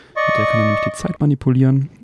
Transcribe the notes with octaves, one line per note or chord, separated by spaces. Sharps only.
D5 D#5 C#6